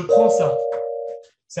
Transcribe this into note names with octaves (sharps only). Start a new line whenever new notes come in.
A#4 C#5 D5 F5